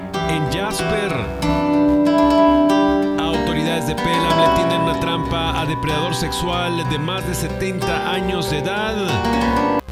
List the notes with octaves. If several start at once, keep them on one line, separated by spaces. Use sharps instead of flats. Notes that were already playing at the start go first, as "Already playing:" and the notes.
Already playing: F#2 G3
E3 G4
G3
G4
E3 F#4
F#2
E3 D4
G3
G3 E4
D4
E4
G3
G3 G4
G3
G3 A#3
G3
G3 B3
C#4
A#2 E4
F#4
B2
B2
B2
B2
F#3 G4
B2
B2
F#3
G3
G3
A#2 G4
G3
A#2
G3
A#2 F#4
A#3
C#4
G3 B3
D4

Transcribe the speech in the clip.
en Jasper. Autoridades de Pelham le tienden una trampa a depredador sexual de más de 70 años de edad.